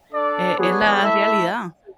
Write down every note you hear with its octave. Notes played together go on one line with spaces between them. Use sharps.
D4 A4 D5
B3 D4 G#4 C#5
A3 E4 A4 E5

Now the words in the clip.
e, es la realidad.